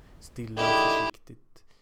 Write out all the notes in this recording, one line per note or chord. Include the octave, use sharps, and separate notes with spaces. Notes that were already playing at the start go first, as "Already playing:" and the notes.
D3 D#3 G#3 E4 G4